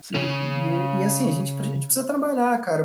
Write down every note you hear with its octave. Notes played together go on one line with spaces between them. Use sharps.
C#3 C#4